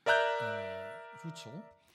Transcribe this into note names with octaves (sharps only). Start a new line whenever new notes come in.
A#4 D5 E5 A#5 F#6 G6